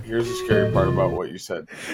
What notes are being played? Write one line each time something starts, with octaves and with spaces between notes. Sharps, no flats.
F#4
A2 F#3 A3 A4 D#5
E2 C3 E3 F4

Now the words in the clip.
Here's the scary part about what you said.